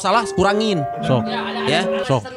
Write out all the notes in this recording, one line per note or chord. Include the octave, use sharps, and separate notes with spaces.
G4
D5
F5
A3
G4
G4
C#5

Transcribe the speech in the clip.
salah kurangin. sok Ya. sok.